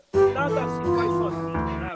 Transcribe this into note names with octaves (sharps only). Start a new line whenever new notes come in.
G1 G4
E3
A4
B3
G1 F4
E3
E3
D2